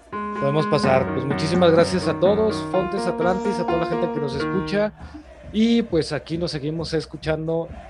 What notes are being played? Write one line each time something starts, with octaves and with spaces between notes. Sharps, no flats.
G#3
G#3
G#3
F#2
D#3
F#2
F#2
F#2
D#3
F#2
D#3
F4
A#3
A#3
A#3
F4
A#3
A#3
D#3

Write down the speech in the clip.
podemos pasar. Pues muchísimas gracias a todos, Fontes, Atlantis, a toda la gente que nos escucha y pues aquí nos seguimos escuchando.